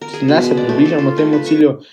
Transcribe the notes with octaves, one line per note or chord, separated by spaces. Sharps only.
A#4
G#4
B2
G#3
D5
A3
A4
F4
A3
B4
C#6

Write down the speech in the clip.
ne se približamo temu cilju,